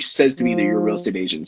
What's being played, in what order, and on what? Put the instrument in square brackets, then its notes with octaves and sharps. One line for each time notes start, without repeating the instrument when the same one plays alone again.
[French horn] F3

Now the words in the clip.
says to me that you're a real estate agent.